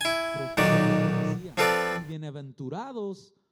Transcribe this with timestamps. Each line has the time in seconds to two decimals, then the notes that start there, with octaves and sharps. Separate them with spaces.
0.01 E4 G#5
0.57 B1 A#2 D#3 F#3 D#4 D5
1.57 F3 C4 F4 A4 B4 D5